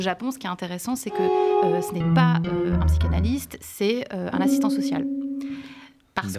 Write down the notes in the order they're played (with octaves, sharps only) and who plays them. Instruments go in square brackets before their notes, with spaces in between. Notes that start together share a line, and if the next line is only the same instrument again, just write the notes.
[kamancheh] F#4 G#4
[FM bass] E3
F3
D#2
E2
[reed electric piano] C4 C#4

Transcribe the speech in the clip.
Japon, ce qui est intéressant, c'est que ce n'est pas un psychanalyste, c'est un assistant social parce